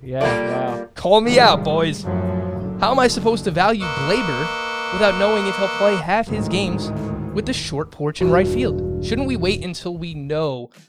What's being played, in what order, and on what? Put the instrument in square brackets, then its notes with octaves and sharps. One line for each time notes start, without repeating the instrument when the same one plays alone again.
[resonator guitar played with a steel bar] G3 A#3 F4 A4 D5
[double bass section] A2 D#3 F3 G3 G#3
F#2 A2 F3 F#3
F#1 D3
[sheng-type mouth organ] A#3 B4 D#5 C#6 D6 E6
[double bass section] G#1 D2 A2 D#3 G#3
[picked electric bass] E1 G2 [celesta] F#4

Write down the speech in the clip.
Yeah. Wow. Call me out, boys. How am I supposed to value Gleyber without knowing if he'll play half his games with the short porch in right field? Shouldn't we wait until we know